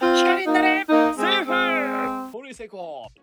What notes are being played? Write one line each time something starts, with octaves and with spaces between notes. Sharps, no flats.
C4 F4
A#3 D#4
A#3 D#4
G#3 C4
G#3 C4